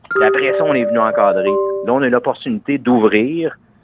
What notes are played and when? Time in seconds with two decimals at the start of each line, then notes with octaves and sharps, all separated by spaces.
0.11 F6
0.15 G4 D#6
0.49 D5
0.81 D5
1.13 D5
1.46 G4 C6